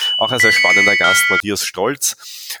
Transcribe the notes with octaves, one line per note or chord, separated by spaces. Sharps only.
F#7
B6
C#7
C#7
F6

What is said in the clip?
auch ein sehr spannender Gast, Matthias Stolz.